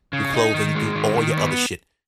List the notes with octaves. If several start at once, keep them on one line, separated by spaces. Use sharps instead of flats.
C#3
D#4
D#3
G#3
D#3
D#3
B3